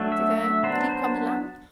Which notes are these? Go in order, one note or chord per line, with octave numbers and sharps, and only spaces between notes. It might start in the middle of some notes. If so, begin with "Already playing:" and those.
Already playing: F#3 A3 D4
E5
E5
F#3 B3 D4 C5
C5